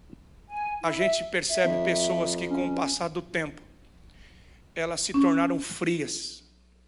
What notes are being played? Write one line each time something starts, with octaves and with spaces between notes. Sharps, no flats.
G#5
E4
E5
E5
F2
C#4
C#4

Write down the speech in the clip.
a gente percebe pessoas que, com o passar do tempo, elas se tornaram frias,